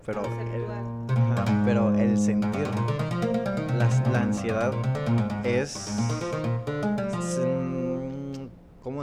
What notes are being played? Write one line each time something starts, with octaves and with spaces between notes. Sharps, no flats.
G#2
A#2
C3
A#2
G2
G#2
G#2
G2
G2
G#2
A#2
D3
D#3
F3
A#3
A#3
G3
D#3
C3
A#2
C3
A#2
G#2
G2
G2
G#2
A#2
C3
D3
A#2
G#2
G#2
G#2
G2
G#2
A#2
D#3
F3
D#3
A#2
D3
G#3
G3
F3